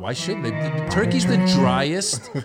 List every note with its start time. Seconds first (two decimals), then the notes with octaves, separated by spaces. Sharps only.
0.16 E3
0.52 D#3
0.87 F3
1.22 F#3